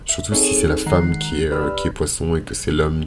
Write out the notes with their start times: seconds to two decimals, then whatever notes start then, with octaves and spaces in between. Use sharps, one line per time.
0.09 E5
0.32 C4 D#4 G#4 A4 C#5
0.86 D#3 G#3 F#5 A#5 F#6 C7
1.51 G4 B4 D5 B5 E6 F6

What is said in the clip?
surtout si c'est la femme qui est, euh, qui est poisson et que c'est l'homme